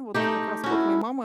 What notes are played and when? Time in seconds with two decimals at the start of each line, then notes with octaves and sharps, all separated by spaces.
0.14 A3 D#4 G4
0.64 C#4 E4 F#4